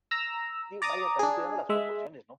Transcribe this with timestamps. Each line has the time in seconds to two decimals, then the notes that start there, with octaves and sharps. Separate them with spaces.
0.11 A#5 E6
0.82 D5 A#5 D6 D#6
1.19 D4 G#4
1.69 G#3 E5